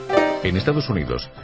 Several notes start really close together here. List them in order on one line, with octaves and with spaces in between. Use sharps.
G4 D5 D#4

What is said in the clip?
En Estados Unidos,